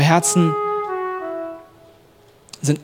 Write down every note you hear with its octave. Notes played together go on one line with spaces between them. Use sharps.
G#4
F#4
E4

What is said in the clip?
Herzen sind